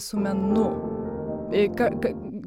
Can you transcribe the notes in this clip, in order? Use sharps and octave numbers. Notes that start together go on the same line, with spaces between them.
F1 A4
A4
D#2 D#3 G4
F1 A4
A#4
D#2 D#3
D#4
F1 F4
D#2 D#3